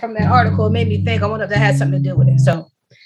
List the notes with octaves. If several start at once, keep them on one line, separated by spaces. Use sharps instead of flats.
G2 D3 D#3 F#3
C#3
C3 D#3 G3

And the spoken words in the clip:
from that article, it made me think I wonder if that had something to do with it. So